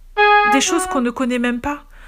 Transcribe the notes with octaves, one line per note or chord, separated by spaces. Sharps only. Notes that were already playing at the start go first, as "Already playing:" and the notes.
G#4
F#4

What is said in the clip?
des choses qu'on ne connaît même pas,